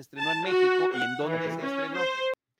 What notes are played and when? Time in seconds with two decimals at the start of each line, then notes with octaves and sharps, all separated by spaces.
0.18 A5
0.48 F#4
0.95 F#5
1.26 E3
1.61 C#4
1.97 C5